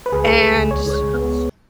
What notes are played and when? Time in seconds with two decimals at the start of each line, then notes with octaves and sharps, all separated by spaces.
0.06 B4
0.12 C#2 G#4
0.27 C#2
0.42 C#2
0.56 C#2
0.71 C#2 C#5
0.85 C#2
1.00 C#2
1.14 B3